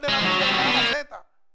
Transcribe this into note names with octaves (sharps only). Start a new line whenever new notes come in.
G#3
F3
F#3
G3
C#4
C4
B3
A#3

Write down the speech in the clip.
de la Biblia de la A a la Z,